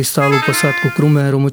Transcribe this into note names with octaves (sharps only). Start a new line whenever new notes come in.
G#4
A4
D#4
F4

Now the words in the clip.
stálu posádku Krumérumu,